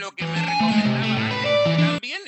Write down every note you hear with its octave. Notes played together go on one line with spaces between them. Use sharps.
E3
D4
G#5
A3
G#3
C3
A3
A2
B4
D5
E3
D4